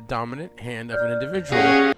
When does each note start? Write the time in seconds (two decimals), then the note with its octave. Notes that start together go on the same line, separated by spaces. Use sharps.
0.91 D5 F6 G6
1.53 C#4 G4 G#4 F5 F#5 A#6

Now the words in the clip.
dominant hand of an individual